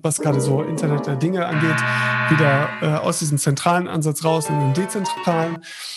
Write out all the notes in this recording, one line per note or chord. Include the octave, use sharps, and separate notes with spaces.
D4 D#4 G4 G#4 A#4 C5
G3 A3 D#4 B4 B5
G3
D5 A#5 B5
A3 B3 C4 G4 A4 C#5
C5 D5 F5 G#5 A#5 B5
B2 G#3 A3
A4
G3
B4
A3
A#5
F#4
A3
E3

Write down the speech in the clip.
was gerade so Internet der Dinge angeht, wieder äh, aus diesem zentralen Ansatz raus in den dezentralen.